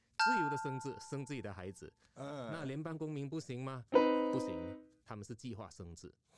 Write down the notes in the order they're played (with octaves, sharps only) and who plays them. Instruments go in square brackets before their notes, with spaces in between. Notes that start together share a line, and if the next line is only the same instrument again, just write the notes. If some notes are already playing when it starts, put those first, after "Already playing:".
[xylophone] A5 F6 G6
[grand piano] C4 D#4 B4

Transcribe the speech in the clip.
自由的生殖，生自己的孩子。那联邦公民不行吗？不行，他们是计划生殖。